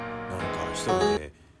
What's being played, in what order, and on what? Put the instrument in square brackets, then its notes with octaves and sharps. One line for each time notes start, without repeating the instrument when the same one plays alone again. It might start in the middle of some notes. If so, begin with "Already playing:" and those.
Already playing: [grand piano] B1 A#2 A#3
A#1 G#2 E3 G#3
[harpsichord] F#3
G#3